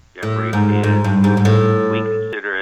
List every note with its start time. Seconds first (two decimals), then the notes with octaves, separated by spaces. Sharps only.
0.23 A2
0.53 G#2
0.84 G#2
1.04 G2
1.24 G#2
1.37 G#2
1.45 A2